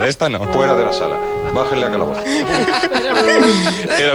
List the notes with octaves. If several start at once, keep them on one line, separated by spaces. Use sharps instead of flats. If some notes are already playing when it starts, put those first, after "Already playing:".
F#3 G#4
G#4
G#3
F#4
A3 E4